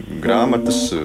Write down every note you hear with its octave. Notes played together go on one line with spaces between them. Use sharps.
A#3 B3 F4 A#4 D5
B3 C4 A#4 D5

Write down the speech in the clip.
grāmatas,